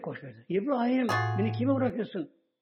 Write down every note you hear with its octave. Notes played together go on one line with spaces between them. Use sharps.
A2 F4 F#4 G#4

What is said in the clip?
koş verdi. İbrahim beni kime bırakıyorsun?